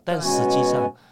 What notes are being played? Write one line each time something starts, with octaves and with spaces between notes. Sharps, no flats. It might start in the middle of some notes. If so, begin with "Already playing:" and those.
B2 G#3 B3 C#4 F#4 G#5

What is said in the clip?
但实际上